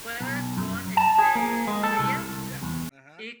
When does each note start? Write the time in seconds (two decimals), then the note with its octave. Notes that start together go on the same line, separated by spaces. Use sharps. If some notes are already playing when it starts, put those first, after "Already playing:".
0.20 B1
0.57 F#2
0.97 A5
1.19 G#4
1.35 A#3
1.67 G#3
1.83 A4
1.99 C2
2.62 E2